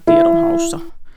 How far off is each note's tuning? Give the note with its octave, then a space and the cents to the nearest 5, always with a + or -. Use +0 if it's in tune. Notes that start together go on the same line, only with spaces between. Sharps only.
E4 +25